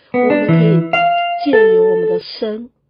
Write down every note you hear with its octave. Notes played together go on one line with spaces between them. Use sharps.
B3
D4
E3
F5
A4